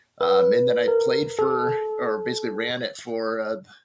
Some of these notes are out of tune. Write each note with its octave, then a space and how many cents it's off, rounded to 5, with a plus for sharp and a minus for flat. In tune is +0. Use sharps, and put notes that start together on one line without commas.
B4 -15
A#4 -25
A4 -30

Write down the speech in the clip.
Um, and then I played for, or basically ran it for uh,